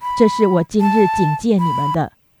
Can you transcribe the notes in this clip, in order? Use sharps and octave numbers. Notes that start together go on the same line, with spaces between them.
B5
A5
B5